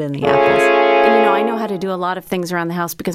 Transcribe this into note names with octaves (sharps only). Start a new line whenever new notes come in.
A3 C#4 F4 G#4 C#5